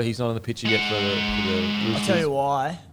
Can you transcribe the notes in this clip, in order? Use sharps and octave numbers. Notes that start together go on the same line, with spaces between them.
G#3 F#5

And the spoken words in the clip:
He's not in the picture yet for the for the Roosters. I'll tell you why.